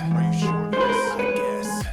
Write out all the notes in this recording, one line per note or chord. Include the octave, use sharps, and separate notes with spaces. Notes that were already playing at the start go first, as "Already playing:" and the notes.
Already playing: E3
G#2
G#3
G#3 C5
B4
A#4 C5
G#2
B4 C#5
G#3
G#3